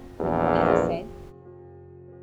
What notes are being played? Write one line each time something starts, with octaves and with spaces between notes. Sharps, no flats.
A#1 E2